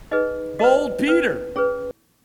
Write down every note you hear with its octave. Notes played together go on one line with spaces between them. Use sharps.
D#4 G#4 B4 D#5
F#4 B4 D#5
C#4 B4
C#4 G#4 B4 C#5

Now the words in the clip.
Bold Peter.